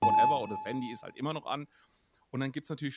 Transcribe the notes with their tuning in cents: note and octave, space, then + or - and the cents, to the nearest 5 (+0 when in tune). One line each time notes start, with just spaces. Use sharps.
A5 -40